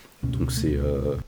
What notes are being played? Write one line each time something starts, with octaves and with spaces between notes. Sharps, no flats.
C#2 B2 C#4
A3
B3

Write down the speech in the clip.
Donc c'est,